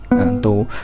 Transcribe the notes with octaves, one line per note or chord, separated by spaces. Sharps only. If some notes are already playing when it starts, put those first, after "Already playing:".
B3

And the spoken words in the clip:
嗯，都